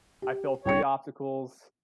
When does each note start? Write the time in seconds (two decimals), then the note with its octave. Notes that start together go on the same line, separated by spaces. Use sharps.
0.22 G4
0.65 C2 C#5 G5 C#7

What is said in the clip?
I failed three obstacles.